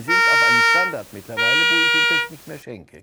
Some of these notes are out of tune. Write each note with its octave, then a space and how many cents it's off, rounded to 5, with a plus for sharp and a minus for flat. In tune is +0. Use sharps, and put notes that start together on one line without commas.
A#4 -20
A#4 +35